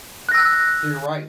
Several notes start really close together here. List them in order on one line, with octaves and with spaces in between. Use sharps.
F#6 A#6 E6